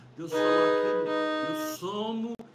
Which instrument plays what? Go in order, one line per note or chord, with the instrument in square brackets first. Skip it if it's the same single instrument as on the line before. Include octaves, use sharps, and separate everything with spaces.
[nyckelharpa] D#4 G#4 [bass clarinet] B4
[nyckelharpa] D#4